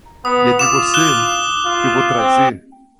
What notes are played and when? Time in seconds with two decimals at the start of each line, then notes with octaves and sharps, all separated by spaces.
0.25 B3 D#6
0.59 F4 D6 E7
0.94 F#6 E7 G7
1.65 F4
2.18 C4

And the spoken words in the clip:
E é de você que eu vou trazer